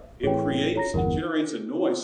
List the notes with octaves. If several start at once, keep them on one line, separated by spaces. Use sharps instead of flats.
A2 E3 G#4 C#5 G5
C#5 A#5 A#6
G1 E2 A#4 F#5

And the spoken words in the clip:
it creates, it generates a noise.